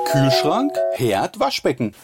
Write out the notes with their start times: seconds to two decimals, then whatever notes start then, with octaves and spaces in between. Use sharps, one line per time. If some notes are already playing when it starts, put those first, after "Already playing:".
Already playing: F#4 B4 G#5
0.10 E5
0.26 E5
0.32 F#4 F#5
0.76 C#5 E5